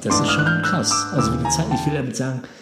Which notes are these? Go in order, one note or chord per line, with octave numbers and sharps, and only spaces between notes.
G#2 E3 A3 D4 C6 D6
D#6 F6
F#6
F6 G6
E6 F#6
D6 E6
D#2 C#3 E3 D6 E6
G#5 A#5
G5 A5